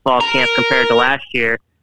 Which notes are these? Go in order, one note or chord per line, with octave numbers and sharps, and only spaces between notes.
A#4